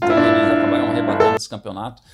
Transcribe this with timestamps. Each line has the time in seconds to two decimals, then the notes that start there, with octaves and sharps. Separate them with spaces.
0.02 G1 F4
0.10 E4
0.17 D4
0.23 G2 E4
0.44 G2
0.66 G2
0.87 G2
1.08 G1
1.20 A4